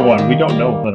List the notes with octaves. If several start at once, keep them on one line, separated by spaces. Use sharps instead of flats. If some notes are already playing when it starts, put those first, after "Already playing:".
Already playing: G3 A#3
D#3
G3 A#3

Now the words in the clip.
1. We don't know what